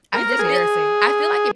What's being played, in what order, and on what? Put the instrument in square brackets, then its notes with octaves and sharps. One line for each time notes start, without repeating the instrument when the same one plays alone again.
[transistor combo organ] A#4
G#4